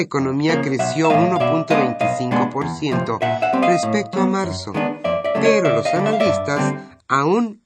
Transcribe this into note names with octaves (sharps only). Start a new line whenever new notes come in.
F2
C#3 F3 A#3
B1 E5 F#5
E5
A2 E3 A3 D#5 F5
F5
B2 D5 E5
G#3 B3 D4 D#5 F5
B1 D#5 F5
B2 G#3 B3 D4
E2
C3 F3
A#2 E5 F#5
E5 F#5
G3 C4
D#5 F5
A2
F#3 B3
F#2
D#3 G#3 B3 D4
F2 D5 E5
D5 E5
C#3 F#3 A3
C#5 D#5
D2 D5 E5
D#5 F5
D3 G3
E5
F5
D5 E5
G2
D3 G3 C4